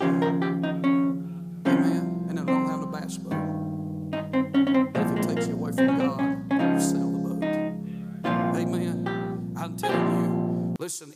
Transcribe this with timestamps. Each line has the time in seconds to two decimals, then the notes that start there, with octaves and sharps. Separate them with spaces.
0.01 D#2 C#3 F3 G4
0.22 A#4
0.42 G4
0.63 D#4
0.84 C#4
1.65 C2 C3 F3 C#4
2.48 C4
3.31 G2 D#3
4.13 D#4
4.33 C4
4.54 C#4
4.67 C#4
4.74 C4
4.95 C2 A#2 F3 G#3
5.16 G#3
5.37 A#3
5.78 C4
5.88 C#4
6.00 C4
6.19 C#4
6.51 C#4
6.59 C#2 C#3 F3 D#4
7.42 D#4
8.24 C2 A#2 F3 F4
9.06 G4
9.83 G#4
9.89 C2 A#2 F3 G4